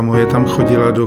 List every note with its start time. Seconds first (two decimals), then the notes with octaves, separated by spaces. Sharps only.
0.13 C2 F#4 A#4
0.29 C2
0.37 C#4
0.45 F#3
0.59 C2 C4 D#4
0.75 F#3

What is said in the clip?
moje tam chodila do